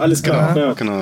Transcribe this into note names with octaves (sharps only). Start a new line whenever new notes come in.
C#3
B3
D3
D#3